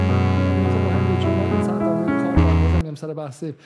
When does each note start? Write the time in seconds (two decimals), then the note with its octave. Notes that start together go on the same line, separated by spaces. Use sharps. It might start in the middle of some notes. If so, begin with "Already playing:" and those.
Already playing: F#2 G#3 C#4
0.09 B2
0.37 C#4
0.65 B2
0.94 B2
1.23 E4
1.51 G#3
1.80 E4
2.08 C#4
2.36 E2 G#2